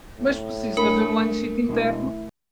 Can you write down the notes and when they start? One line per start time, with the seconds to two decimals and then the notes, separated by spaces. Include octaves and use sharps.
0.18 A2
0.77 A3 D4 A#4 G#5 B5
1.69 B2 G#3 D4 E4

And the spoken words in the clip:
Mas preciso fazer um line sheet interno